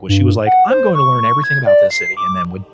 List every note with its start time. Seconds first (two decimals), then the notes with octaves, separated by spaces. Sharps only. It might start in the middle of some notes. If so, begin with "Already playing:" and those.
0.09 G2
0.46 F#5
0.70 C5
0.95 C#6
1.44 G#6
1.66 D5
1.90 C7
2.17 D6